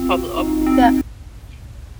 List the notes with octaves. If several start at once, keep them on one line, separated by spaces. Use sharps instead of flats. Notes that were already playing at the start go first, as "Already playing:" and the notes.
Already playing: C4 F4
F#4
D#4
C4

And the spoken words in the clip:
Poppede op. ja,